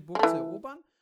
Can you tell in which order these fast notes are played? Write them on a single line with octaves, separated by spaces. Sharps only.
G#3 A3 E3